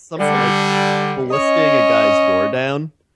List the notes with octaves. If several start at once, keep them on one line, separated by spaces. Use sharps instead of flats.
D3 G3
C#4 C#5 D#5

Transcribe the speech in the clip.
Some like perspective. ballisting a guy's door down